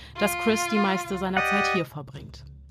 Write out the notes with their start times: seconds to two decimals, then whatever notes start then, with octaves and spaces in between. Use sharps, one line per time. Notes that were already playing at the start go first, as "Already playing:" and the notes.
0.17 F4
1.37 G4 D5 D#5 F#5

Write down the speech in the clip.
dass Chris die meiste seiner Zeit hier verbringt.